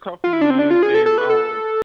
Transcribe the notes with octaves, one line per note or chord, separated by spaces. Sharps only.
F4
E4
D4
C4
D4
F4
G#4
A4
A4
B4
A4